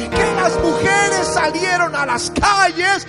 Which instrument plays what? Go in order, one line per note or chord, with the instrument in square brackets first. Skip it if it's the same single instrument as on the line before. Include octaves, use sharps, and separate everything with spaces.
[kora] F3 B3 C4 [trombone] D#4 [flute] A#4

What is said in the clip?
que las mujeres salieron a las calles